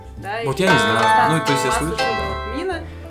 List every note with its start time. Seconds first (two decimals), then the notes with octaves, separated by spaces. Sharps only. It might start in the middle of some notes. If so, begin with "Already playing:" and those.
0.67 A3 A#3
0.99 B3 A5
1.47 A4 B4 E6
1.98 G4 C5 E5